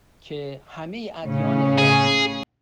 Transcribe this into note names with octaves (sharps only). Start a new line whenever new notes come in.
A2 C#3 C#4
G#4